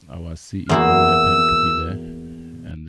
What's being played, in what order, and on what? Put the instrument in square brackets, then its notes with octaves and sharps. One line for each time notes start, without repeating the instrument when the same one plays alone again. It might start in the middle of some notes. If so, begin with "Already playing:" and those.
[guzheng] E2 A#3 F#4 [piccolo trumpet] E6